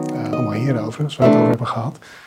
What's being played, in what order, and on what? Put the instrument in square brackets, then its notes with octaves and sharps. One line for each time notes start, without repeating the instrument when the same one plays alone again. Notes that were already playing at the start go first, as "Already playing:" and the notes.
Already playing: [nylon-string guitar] D#3 F#3 B3 D#4
D#5
C3 E3 A3 D4 E5